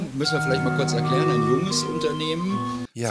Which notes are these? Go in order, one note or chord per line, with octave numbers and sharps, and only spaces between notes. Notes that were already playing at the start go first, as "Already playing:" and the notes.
G#2 D#3 F#5 F6
F#3 B3
F#4 D6
B3 A#4 C6
A#2 B3 C#6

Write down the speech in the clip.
Müssen wir vielleicht mal kurz erklären. Ein junges Unternehmen ja.